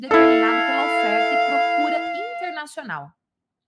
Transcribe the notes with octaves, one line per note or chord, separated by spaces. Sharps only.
E4 A4 F5